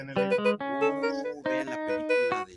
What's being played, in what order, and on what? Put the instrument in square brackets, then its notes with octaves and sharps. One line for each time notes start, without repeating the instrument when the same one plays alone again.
[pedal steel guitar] G3 [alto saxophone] B4
[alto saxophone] B4
[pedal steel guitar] G#3
[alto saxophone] B4
[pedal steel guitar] C#4
[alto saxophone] A4
A#4
B4
[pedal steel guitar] D#4 [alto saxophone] C5
[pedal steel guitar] D#4
[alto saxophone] B4
B4
[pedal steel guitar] F#4